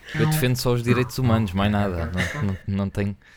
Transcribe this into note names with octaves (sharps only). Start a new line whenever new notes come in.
D#3
A2
G2
F2
G2
A#2
D3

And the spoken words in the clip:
eu, defendo só os direitos humanos, mais nada, não, não, não, tem,